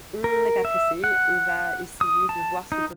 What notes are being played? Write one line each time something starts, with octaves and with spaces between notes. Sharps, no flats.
A#4
E5
F#5
D#6
A5
D#4